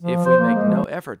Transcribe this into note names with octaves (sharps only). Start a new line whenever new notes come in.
F3
C5
A#3
G#3
F3